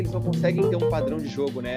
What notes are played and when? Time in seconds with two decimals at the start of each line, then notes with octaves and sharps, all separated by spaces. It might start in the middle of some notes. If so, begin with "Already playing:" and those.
Already playing: A2
0.27 E3 A#3
0.58 G4
0.63 A#2 A4
0.82 A#4
1.01 G3 A#3 C5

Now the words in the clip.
eles não conseguem ter um padrão de jogo, né?